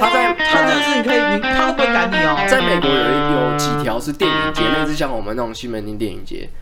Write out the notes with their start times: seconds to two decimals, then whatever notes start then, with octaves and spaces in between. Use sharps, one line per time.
0.05 F4
0.40 D#4
0.63 C4
0.75 D4
1.09 D4
1.44 C4
1.79 A#3
2.14 D#4
2.37 G3
2.60 F3
2.83 D3
4.23 D#3
4.58 D#3